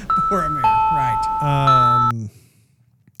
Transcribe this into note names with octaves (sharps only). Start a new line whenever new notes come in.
E6
A5
E6